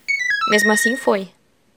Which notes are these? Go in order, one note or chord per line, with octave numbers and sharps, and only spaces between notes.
C#7
B6
G#6
E6
A#6